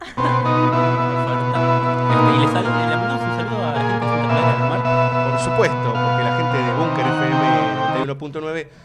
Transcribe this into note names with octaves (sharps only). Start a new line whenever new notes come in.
B2 C4
B2 D#4
B2 E4
B2
B2
B2 E4
B2
A#2 D#4
A#2
A#2 F4
A#2
A#2
A#2
A#2 G#4
A#2 D5
B2 E5
B2
B2 E5
B2
B2
B2
B2 F5
B2
C3
D#3
G5
D#3 F#5
C3 G5
C3
D#3